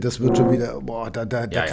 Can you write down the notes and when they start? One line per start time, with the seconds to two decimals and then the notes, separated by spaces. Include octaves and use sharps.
0.23 A#2 F#3 C4 F#4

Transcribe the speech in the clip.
Das wird schon wieder, boah, da, da, da Ja, ja.